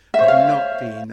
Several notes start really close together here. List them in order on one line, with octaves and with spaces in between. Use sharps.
E5 C5 C#5 F5